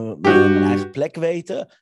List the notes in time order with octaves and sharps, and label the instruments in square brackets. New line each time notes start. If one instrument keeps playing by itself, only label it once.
[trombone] G2 [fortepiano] F#4 G4